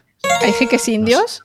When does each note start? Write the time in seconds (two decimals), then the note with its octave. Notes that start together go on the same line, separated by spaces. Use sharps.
0.24 C#5
0.30 F5
0.35 A#5
0.41 A#4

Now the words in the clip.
¿Hay jeques indios?